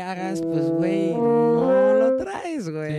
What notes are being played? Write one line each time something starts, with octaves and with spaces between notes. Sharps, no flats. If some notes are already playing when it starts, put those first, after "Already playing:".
E3
A#3
C4